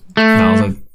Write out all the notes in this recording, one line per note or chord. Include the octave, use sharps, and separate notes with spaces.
A3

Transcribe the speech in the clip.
naozaj